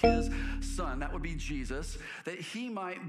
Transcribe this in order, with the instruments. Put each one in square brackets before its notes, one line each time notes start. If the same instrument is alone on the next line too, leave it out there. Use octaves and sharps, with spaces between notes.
[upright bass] D1 C#4 [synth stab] A#3 E7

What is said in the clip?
his son. That would be Jesus, that he might